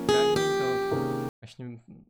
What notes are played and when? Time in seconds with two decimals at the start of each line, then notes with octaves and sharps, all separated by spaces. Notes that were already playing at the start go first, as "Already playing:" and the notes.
Already playing: F3 A#3 C#4
0.09 G#4
0.36 G4
0.91 C3 D#3 A#3 C#4 G#4